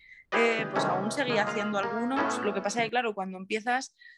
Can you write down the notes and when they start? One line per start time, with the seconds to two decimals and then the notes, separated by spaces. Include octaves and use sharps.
0.32 E4 G4 G#4 B4 D5 D#5
0.76 C3 D#3 E3 G#3 A3 C#4
1.30 G#3 A#3
1.47 G#3 F4 F5
1.83 A#3
2.17 A3 B3 C#4 E4 A4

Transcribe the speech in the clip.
eh, pues aún seguía haciendo algunos. Lo que pasa es que, claro, cuando empiezas,